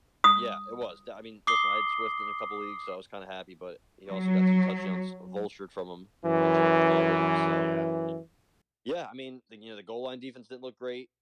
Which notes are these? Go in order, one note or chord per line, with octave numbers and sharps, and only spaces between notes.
D#6
D6 D#6 C7 G7
F#3
F#2 E3